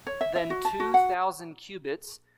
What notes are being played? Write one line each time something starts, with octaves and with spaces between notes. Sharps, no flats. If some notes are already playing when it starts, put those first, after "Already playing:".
C#5
E5
E5
F#4
A5
F#4
F#5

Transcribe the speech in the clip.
than 2,000 cubits